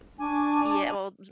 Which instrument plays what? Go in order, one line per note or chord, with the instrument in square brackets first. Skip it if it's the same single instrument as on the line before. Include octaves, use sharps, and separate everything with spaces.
[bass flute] D4 [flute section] G#5 C#6 D6